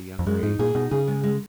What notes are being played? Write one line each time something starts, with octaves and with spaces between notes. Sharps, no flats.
F2
F#2 G#3
G#2 D#4
A#2 G#4
B2 D#4
C#3 G#4
G#3
G#3